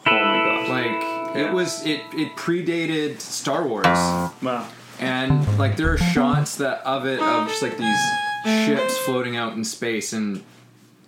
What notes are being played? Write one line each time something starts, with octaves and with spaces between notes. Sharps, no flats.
E4 A4 B4
F2
D3
G#2
D1
F3
B3
D3
D#4
A4
G#5
A3
C5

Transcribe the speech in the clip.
oh my god! Like Yeah. it was, it it predated Star Wars, wow, and like there are shots that of it of just like these ships floating out in space and.